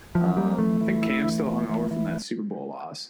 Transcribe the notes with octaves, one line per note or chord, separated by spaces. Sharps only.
E3 F3
G3 A#3
E3 A3
E3
E4
E3
E3
E3
E3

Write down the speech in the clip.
Um, I think Cam's still hung over from that Super Bowl loss.